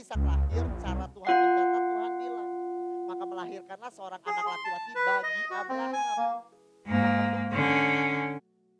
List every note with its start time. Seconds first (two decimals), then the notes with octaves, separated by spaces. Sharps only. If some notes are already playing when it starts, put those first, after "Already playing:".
0.15 C#2
0.30 C#2
0.51 E2
0.67 A#1
0.85 C2
1.25 F4 F#5 C7
4.26 G#4
4.47 C6
4.64 A5
4.95 B4
5.23 D#5
5.51 F#4
5.69 C4
5.93 G#5
6.17 A#3
6.86 G#2 A#3
7.52 D3 C#4